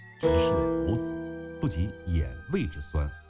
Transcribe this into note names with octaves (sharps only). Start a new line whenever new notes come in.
E3 A#3